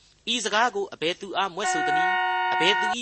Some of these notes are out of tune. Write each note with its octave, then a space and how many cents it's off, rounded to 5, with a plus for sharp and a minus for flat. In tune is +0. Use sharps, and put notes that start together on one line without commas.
F#4 -45 F#5 +0 A#5 +0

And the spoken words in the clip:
ဤစကားကိုအဘယ်သူအားမွဲ့ဆိုသနည်းအဘယ်သူ၏